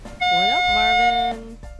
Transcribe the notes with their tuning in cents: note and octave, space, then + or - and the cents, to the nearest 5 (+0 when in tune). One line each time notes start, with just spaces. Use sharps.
F#5 -45